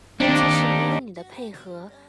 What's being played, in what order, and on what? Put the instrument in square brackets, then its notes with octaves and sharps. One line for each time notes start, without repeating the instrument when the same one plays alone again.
[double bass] D#3 [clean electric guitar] A#3 D#4 G4 [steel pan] C4 [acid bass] D4